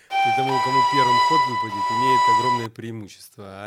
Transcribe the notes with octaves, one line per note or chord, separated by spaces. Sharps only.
G5
B5
B5